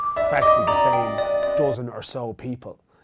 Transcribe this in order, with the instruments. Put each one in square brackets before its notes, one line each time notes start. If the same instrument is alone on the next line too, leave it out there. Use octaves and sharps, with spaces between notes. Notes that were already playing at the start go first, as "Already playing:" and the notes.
Already playing: [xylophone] D6
[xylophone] D5 [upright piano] E5
[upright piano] D#5 [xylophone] D6
[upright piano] D5 [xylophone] A#5
[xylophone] G5
D5
D5